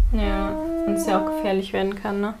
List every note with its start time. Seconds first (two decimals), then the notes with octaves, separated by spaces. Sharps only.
0.24 D#4
0.65 E4
1.05 D#4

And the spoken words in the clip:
Ja, und es ja auch gefährlich werden kann, ne?